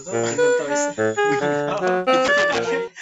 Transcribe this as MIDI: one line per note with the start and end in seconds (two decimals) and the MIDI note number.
0.12 0.31 46
0.38 0.58 71
0.69 0.89 62
0.97 1.09 45
1.17 1.38 68
1.41 1.72 50
1.81 2.00 54
2.07 2.23 60
2.28 2.53 74
2.54 2.64 46
2.66 2.84 70